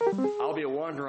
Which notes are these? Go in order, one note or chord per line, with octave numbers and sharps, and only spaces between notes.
A#4
G4
G3
C4
G#4